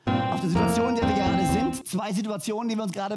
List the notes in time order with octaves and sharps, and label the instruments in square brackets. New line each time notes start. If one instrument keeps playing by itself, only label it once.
[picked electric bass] G2 A#2 [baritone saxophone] C4
[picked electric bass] F2 A2 [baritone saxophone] A#3
[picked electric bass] E2 G2 [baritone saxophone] C4
[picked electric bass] F2 A2
E2